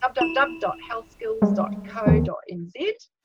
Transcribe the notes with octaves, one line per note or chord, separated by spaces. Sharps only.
E4 E7
G3 G#3
D#2 D#3 F3 B3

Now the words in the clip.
www.healthskills.co.nz.